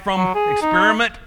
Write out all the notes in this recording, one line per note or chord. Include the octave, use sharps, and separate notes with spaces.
F#3
G#4
D#4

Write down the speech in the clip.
from experiment